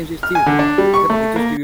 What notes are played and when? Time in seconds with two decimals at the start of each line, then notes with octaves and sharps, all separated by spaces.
0.23 F6
0.35 G#5
0.46 D3
0.59 D4
0.78 G3
0.94 C#6
1.10 A3
1.36 A#3